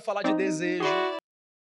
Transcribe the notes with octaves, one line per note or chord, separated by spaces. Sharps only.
C4 D#4 D5
E4 F#4 G#4 D5 C6